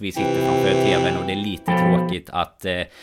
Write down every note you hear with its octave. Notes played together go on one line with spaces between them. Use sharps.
C3 E3 F4 B4 G5
B1 F3 A4 C5 G5 B5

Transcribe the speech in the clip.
Vi sitter framför tvn och det är lite tråkigt att eh,